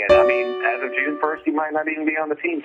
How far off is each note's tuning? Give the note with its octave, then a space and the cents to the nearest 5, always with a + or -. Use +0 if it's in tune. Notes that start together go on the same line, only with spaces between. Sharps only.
F#4 +0 D5 +0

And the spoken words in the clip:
And I mean, as of June first, he might not even be on the team.